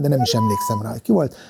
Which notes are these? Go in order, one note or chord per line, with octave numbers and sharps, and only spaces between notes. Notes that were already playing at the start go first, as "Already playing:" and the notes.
C5
F#5
A#4
B5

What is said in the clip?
de nem is emlékszem rá, hogy ki volt.